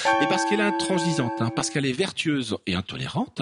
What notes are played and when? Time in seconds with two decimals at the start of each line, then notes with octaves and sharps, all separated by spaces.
0.05 E4 C#5 G5 A5 C#6 G6